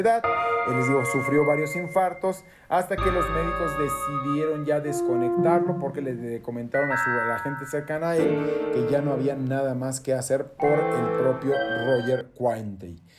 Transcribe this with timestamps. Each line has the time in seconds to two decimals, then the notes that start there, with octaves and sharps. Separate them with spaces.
0.24 A#4 C#5 F5 D#6 C7
2.98 G#1 A2 G3 C#5 D6 D#6
4.86 F4
5.37 D3 F3 F#3
6.74 F#6 A#6 B6
6.90 A#5 E6 G6 G#6
8.18 D#3 A3 A#3 D4 A4
10.60 E3 A3 C4 F#5 G5
11.52 A2 C#5 F5 G6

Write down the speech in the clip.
edad. Él les digo, sufrió varios infartos hasta que los médicos decidieron ya desconectarlo porque le comentaron a, su, a la gente cercana a él que ya no había nada más que hacer por el propio Roger Quantey.